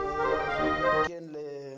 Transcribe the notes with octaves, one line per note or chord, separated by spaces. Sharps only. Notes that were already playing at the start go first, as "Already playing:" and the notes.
Already playing: G4
A#4
D#2 D#3 C5
D#5
G5
F5
D#2 D#3 D#5
C5
D#3 D#5